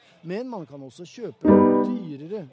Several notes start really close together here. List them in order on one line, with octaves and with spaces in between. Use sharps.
D#4 G3 B3